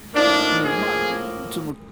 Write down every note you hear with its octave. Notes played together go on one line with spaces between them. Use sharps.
A2 F3 A#3 D4
G#4